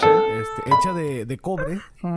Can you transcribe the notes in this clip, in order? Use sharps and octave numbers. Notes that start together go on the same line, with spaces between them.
A4
B5